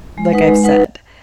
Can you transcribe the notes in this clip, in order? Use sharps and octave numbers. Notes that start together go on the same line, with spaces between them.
G#3
D#4 B4 F#5
G#3
D#4 B4 F#5